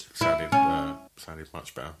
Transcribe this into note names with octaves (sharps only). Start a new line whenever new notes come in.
E4
C#4